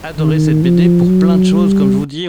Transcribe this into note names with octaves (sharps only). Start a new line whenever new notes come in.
D#3
F3
F#3
G3